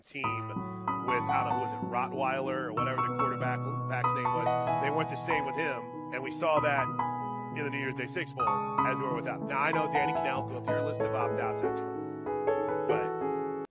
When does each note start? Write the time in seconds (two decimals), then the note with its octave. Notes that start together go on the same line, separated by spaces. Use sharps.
0.24 A2 B5 D#6
0.56 F#3
0.87 C#4 B5 D#6
1.08 A5 C#6
1.19 A2
1.29 F#5 A5
1.50 B3 F#5 A5
1.82 F#3
2.14 D#3
2.45 D#3
2.77 B2 C#6 E6
2.98 C#6 E6
3.08 B3
3.19 C#6 E6
3.40 B2
3.72 B2
4.04 B3 B5 D#6
4.25 A5 C#6
4.35 E3
4.46 D#5 F#5
4.67 E3 E5 G#5
4.98 E3
5.30 B3 G#5 B5
5.62 B3
5.93 D#3
6.25 D#3
6.57 B2 B5 D#6
6.78 B5 D#6
6.88 B2
6.99 G#5 B5
7.21 G#3
7.52 B2
7.83 C#3
8.15 C#3
8.40 D#6
8.46 G#3 A5 C#6
8.78 C#3 B5 D#6
9.10 E3
9.42 A3
9.73 E3 G#5 B5
9.95 F#5 A5
10.05 E3
10.15 E5 G#5
10.36 A2
10.68 A2 B4 D#5
11.00 A2 A4 C#5
11.21 G#4 B4
11.31 A3
11.42 G#4
11.63 C#4 F#4 A4
11.95 D#3
12.26 D#3 G#4 B4
12.47 A4 C#5
12.58 D#3
12.68 G#4 B4
12.89 E3 F#4 A4
13.21 C#4 G#4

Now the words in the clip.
team with I don't know who was it Rottweiler or whatever the quarterback back's name was. They weren't the same with him, and we saw that in the New Year's Day Six Bowl as we were without him. Now I know Danny Kanell go through your list of opt outs. That's fine, but